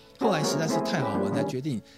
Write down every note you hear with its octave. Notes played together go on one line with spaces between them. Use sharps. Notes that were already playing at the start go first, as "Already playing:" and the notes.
C4 C#4 F#4 G#4
F3 G3 A3 B3 A#4 C#5
G#3 A3 B3 C4 E4 G#4
C#4 G4 G#4 B4
F3 G3 A#3 D4
D3 D#3 G3 C#4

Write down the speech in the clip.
后来实在是太好玩，才决定